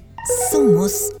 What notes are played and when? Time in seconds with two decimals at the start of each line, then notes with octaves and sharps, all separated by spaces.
0.18 A#5
0.29 B4
0.41 F#5
0.52 G#4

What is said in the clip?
somos